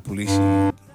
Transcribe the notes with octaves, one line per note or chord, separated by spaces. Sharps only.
G2